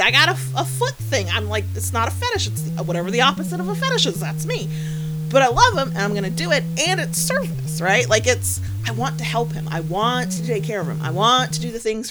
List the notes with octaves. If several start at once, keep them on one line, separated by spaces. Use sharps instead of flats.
C3
A2
G2
F#2
F#2
A2
D#3
E3
D#3
E3
F#3
E3
F#3
F#3
E3
F#3
E3
D#3
D#3
C3
G2
E3
E3
D#3
E3
E3
F#3
E3
C3
D#3
E3
E3
B2
A2
F#2
G2
F#2
F#2
G2
A2
B2
D#3
E3
E3
F#3
E3
D#3
D#3
E3
D#3
C3
D#3
D#3
D#3
E3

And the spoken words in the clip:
I got a, a foot thing. I'm like, it's not a fetish. It's the, whatever the opposite of a fetish is. That's me. But I love him and I'm going to do it. And it's service, right? Like it's, I want to help him. I want to take care of him. I want to do the things